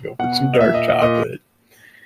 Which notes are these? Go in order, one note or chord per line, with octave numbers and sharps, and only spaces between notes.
B2 F#5
D#5
A#2 E5
D#5
D#5
A#2 D#5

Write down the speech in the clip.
Go for some dark chocolate.